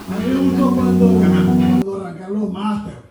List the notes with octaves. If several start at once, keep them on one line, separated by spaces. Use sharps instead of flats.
F#2
F#2
B3
F#2
F#2
E3
B3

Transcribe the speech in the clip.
A mí me gustó cuando, Ajá. cuando arrancaron los masters.